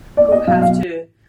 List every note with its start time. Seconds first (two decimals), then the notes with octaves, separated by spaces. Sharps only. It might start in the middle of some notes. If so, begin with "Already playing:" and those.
0.17 D5
0.32 D#5
0.47 B2 F#3 F5
0.62 F5